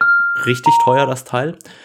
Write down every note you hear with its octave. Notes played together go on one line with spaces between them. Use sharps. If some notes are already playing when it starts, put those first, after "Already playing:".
F6
A#5